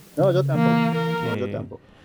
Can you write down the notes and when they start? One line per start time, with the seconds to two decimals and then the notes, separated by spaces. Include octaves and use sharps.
0.20 C#3
0.55 E3 A#3
0.96 A#4